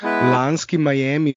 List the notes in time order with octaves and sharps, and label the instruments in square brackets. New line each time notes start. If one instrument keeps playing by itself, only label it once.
[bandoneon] G#3 B3 E4 B4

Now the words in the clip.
lanski Miami.